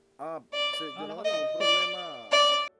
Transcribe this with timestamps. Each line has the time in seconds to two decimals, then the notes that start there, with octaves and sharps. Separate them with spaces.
0.53 D5
1.25 D#5
1.61 D5
2.32 D5